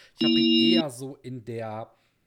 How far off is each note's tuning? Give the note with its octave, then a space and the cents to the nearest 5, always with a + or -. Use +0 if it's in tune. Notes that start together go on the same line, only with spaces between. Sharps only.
A#3 +15 E4 +0